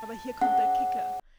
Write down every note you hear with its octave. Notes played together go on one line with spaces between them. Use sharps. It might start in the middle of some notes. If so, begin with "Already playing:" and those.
Already playing: A5
C#4 G#4 F#5